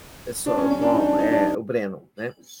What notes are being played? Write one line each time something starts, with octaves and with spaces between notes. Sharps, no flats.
D4
C#4
C#4
D4
D#4
D4
D#4
D4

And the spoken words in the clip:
é, com é, o Breno, né?